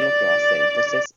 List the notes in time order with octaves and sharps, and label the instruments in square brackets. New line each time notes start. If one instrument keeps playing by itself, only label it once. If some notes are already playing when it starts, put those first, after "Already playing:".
Already playing: [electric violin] D5